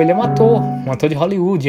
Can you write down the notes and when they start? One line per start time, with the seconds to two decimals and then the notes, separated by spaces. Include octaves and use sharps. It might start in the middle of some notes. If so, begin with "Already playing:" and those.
Already playing: F#5
0.20 C#3 G3 B3